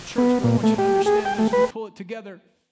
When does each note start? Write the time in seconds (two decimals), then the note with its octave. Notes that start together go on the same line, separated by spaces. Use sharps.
0.18 B3
0.43 A#2
0.63 A3
0.78 G4
1.06 G#4
1.25 G5
1.39 A3
1.53 B4